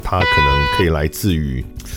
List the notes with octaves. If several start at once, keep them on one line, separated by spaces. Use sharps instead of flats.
B4